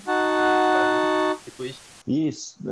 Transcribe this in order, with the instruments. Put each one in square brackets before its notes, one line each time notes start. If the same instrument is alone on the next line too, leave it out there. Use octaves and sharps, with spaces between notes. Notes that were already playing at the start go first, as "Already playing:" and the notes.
[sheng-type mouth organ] D#4 F#4 F#5 A5